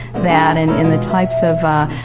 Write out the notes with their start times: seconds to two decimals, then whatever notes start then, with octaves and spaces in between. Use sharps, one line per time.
0.14 D2 D3 G#3 C4 C5
0.28 G3 D4 A4 G5
0.68 D#4 E4 A4 A#4 C#5
0.83 B2 G#3 F4
1.11 E5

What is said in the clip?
that and, and the types of uh,